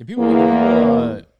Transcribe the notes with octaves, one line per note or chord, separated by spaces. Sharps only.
E2 A#3